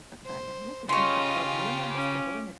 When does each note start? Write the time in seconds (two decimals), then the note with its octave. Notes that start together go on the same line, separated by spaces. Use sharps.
0.25 C5
0.89 C#3 C#4 F4 G4 C#5 D#5 C6
1.91 C#4 D6